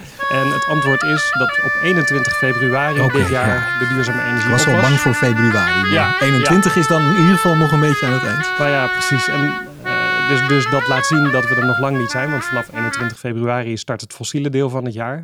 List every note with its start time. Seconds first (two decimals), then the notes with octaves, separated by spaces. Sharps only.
0.20 C#5
0.85 D5
1.01 F5
1.17 D5
1.33 F5
1.49 D5
2.78 D5
2.87 C#5
2.94 D5
3.09 B4
3.26 G#4
3.42 F4
4.07 D4
5.35 D4
5.51 F4
5.67 F#4
5.83 G#4
5.99 F#4
6.21 G#4
6.42 A4
7.92 G#4
8.08 F#4
8.24 F4
8.40 F#4
9.85 F#4
10.49 G#4
10.65 A4
10.81 B4
10.97 C#5
11.13 F5
11.25 C#5
11.29 D5
11.46 D5
11.62 F5
11.94 C#5
12.09 D4
12.26 D4
12.42 F4
12.74 D4
12.90 C#4
13.00 F4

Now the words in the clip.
En het antwoord is dat op 21 februari okay, dit jaar ja, de duurzame energie op was. Ik was al bang voor februari, maar ja, 21 is dan in ieder geval nog een beetje aan het eind. Nou ja, precies. En uh, dus, dus dat laat zien dat we er nog lang niet zijn, want vanaf 21 februari start het fossiele deel van het jaar.